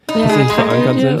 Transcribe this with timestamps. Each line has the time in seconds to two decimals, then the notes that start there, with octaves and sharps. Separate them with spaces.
0.09 D#4
0.29 G#4
0.50 G#3
0.70 D#4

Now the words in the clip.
Ja, tatsächlich verankert sind.